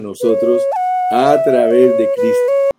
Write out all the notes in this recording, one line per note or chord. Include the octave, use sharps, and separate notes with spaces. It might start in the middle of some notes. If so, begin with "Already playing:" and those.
B4
C#5
A5
F#5
E5
C#5
B4
C#5